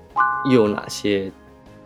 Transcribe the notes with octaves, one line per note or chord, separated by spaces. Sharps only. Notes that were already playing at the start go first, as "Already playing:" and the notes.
G#5 C6 D6 F#6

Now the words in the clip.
又有哪些